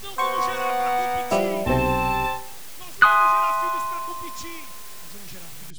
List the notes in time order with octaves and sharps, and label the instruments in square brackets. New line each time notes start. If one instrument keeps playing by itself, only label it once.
[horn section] A#3 B3 F#5 [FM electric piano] C5 C#6
[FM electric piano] F3 G3 E4
[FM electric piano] B1 C3 [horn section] C4 A5
[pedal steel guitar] E5 G#5 C6 D#6 F#6